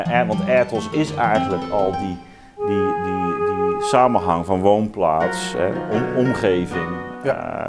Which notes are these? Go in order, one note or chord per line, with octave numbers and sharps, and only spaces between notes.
F3
G3
A5
A3
A#4
D3
F3
C4
B4
A4
C4
G5
G#4 G#5
F3 F#3 A#4 F#5
F#4
D#3 F3
B2 D3 F#3 C#5
A#4
B3 D4 F#4 D#5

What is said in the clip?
Uh, want Ertos is eigenlijk al die die, die, die samenhang van woonplaats, hè, om, omgeving, Ja.